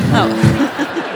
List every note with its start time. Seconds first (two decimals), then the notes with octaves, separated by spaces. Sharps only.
0.11 D3
0.16 G2
0.22 A2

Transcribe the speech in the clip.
Oh.